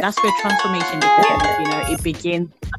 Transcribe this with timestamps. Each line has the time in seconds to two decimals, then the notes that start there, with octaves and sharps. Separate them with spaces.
0.17 F4 C#6
0.28 B5
0.38 A4 A5
0.50 G#5
0.59 C#5 F#5
0.80 F4 F#5
1.01 G#4 G#5
1.23 C#5 A5
1.40 G#5
1.44 G#4 F#5
1.65 C#5
1.71 F5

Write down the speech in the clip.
that's where transformation begins Yeah. you know it begins